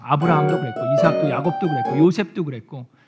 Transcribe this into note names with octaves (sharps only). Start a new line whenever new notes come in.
F#2 C#3 F#3 A#3 F#5
F#5
E5
D5
F#2 C#3 F#3 A#3 D#5
F5
G5
G5
C#3 F#3 A#3 G#5